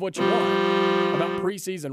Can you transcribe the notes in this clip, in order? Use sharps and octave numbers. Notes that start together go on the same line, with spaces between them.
F3 G3